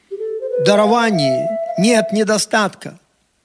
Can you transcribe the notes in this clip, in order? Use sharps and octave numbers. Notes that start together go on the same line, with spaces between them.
G4
A4
C5
B4
E5
F5
E5
E5
F5
E5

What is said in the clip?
даровании нет недостатка.